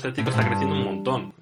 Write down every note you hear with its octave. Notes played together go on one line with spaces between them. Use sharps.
A2
C3
A2
G2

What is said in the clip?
escépticos está creciendo un montón.